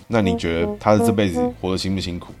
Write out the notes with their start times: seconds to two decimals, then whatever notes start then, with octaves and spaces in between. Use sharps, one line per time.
0.24 A#3
0.60 G#3
0.98 A#3
1.35 B3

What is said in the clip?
那你觉得他的这辈子活得辛不辛苦？